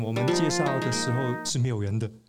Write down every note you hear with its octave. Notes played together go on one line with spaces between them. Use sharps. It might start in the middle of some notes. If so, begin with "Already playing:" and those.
Already playing: A#3
G3 D4
F3 D#4
F4
G#3 D#4
G#3
A#3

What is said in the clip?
我们介绍的时候是没有人的，